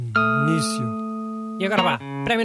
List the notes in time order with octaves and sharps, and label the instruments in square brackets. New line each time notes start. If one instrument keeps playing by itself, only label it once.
[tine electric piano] A3 D#6 [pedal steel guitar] F6
[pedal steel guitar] A#3 C#5 A#5
C#3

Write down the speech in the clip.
no início. E agora vá. Prémio